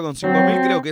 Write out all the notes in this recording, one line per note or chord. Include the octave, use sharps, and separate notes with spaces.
F#3 C4
C4